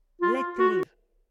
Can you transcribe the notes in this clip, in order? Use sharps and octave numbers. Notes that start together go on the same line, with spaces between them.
F4
F#4